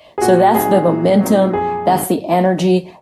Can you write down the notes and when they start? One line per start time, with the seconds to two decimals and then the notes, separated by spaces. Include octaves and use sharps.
0.18 G#4
0.21 A#2 F#4
0.55 F#3 C4 D#4 G#4
0.87 A#2
1.21 F#3 C4 D#4
1.53 F2 G#4
1.87 D#3 G#3 C4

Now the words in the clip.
So that's the momentum. That's the energy.